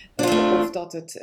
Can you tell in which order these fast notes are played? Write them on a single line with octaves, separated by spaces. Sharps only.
D4 F4 C4 A3